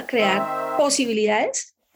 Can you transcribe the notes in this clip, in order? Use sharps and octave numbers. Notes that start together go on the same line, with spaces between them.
D#3 C4 E5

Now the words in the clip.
a crear posibilidades